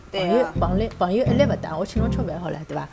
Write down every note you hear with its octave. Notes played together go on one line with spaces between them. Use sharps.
F#1 F2 C3
F2 C3 F3 G#3
C#2 C3 F3